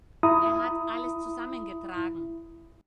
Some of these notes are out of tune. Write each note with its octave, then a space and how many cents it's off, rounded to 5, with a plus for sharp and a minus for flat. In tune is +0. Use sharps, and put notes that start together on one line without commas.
E4 +15 A#5 +0 D#6 +5